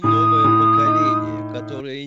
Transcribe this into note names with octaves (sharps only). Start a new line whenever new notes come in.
A2 D#6
A2
D#4